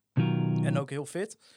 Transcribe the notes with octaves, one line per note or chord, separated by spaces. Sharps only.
B2 D#3 F#3 F4 A#4